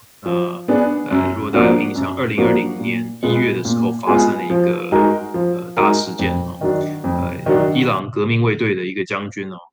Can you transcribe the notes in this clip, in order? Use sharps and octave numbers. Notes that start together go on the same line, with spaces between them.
F3
B3 D4 G#4
F#2
F3 A#3 D4 F#4
F#2
F3 A#3 D4 F#4
A#2
G#3 B3 F4 G#4
A#2
G#3 B3 F4 G#4
F3
G#3 D#4 F#4 A#4
F3
G#3 D#4 F#4 A#4
F2
D#3 F#3 D4 F#4
F2
D#3 F#3 D4 F#4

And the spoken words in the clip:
那呃，如果大家有印象，二零二零年一月的时候发生了一个呃大事件哈，呃，伊朗革命卫队的一个将军哦。